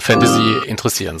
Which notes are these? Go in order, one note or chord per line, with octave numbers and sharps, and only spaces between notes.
F2 D#3 G3 C4 F4 D6
F6
D#6